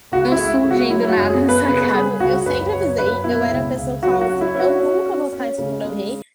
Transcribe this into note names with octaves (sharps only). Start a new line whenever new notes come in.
C#2 F#4
E4
G#3
C#3
F#4
F#3 E4
F#4
F#2
G#4
B3
B4
C#3 B4
G#4
B4
C#3 G#4
C#2 F#4
F#2 B4
F#3 C#5
F#2 B4
B2 E4
C#2
C#2
F#3 F#4
F#4
C#4
E4
C#4
F#4
C#4
C#4
C#4
C#3
G#3